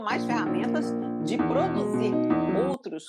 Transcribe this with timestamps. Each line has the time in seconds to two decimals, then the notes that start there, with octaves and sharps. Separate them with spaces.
0.10 A#1
0.28 D#3
0.46 A#1
0.65 A#3
0.83 A#1
1.02 A#1
1.20 D#3
1.39 E2
1.57 B2
1.75 G#3
1.93 B2
2.12 D#4
2.30 E2
2.49 F#3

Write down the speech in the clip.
mais ferramentas de produzir outros